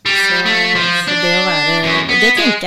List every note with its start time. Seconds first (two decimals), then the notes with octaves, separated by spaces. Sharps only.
0.06 G3
0.45 A3
0.75 F3
1.08 D4
1.84 F#2
2.09 B3
2.37 G#3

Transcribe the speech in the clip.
Så, så, det å være Og det tenker